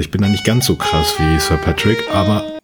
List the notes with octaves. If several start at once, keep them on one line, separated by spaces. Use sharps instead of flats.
F#5
G#4
G4
A#4
D#4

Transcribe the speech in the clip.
Ich bin da nicht ganz so krass wie Sir Patrick, aber